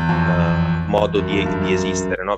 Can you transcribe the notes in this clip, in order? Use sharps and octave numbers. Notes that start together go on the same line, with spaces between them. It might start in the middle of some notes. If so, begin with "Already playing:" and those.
Already playing: E2
F2
F#2
G2
G2
F#2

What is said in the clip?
uh, modo di, di esistere, no?